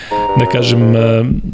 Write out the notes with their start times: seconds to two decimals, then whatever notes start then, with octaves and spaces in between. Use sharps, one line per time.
0.11 G#2 A#5
0.28 G2
0.46 F#2
0.57 F#2
0.63 G2
0.80 G#2
0.98 D3